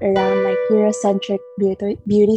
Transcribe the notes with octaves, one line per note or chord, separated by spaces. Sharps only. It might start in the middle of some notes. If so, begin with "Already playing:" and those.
B4 D5